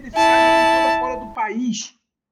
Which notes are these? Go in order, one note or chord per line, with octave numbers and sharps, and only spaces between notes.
E4 A5